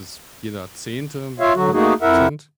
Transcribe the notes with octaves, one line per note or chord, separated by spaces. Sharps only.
F4 C#5 E5 F5
D3 F#3 F#4
A3 A#3 D#4 F#4 G#4
F2 E4 A#4 E5 F#5